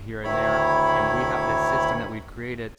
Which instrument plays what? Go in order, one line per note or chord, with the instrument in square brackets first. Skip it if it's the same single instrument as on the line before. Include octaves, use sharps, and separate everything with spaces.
[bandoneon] D2 D#3 E4 C#5 B5